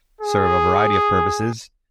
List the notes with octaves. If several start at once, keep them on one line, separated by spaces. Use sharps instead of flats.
G#4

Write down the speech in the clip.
serve a variety of purposes.